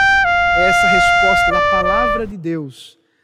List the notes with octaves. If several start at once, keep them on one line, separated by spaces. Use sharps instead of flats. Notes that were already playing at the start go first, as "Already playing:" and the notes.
Already playing: G5
F5
D5
D5